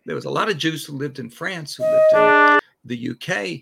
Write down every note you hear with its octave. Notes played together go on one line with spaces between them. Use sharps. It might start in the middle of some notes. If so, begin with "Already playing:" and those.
D#5
D4 G#4